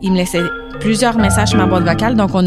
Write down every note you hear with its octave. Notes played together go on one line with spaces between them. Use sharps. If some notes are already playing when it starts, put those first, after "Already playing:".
A#5
A#4 F6
D3 B4
D2 G#2 F#3 E5 F#5 F6
G3 G#3 D4 E4 A4
D3 E3 A3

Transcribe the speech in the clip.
il me laissait plusieurs messages sur ma boîte vocale, donc on